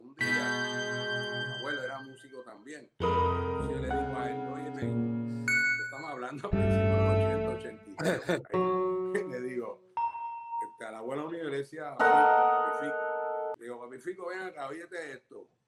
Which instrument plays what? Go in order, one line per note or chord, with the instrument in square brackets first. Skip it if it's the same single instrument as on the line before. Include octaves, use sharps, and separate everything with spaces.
[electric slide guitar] B2 [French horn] G#3 [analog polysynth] G6 [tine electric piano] B6
[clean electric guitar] C2 A4 B5 [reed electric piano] F2 [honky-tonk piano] G#3 A#4 D#6
[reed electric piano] C#2
[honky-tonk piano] C#3 [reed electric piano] F#5
[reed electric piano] A#2
[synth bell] F#6 C#7
[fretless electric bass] A1 G2 G3 [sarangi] A3
[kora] F#3
[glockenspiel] A#5
[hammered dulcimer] A4 A#4 D#5 F#5